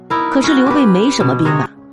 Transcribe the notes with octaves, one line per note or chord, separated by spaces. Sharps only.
D#4 E4 A#4
C#4 F#4
G4 B4
B2
C3 C#5 D#5